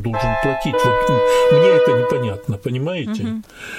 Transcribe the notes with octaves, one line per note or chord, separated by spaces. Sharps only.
C5 E5 G#5 A5
D#4 B4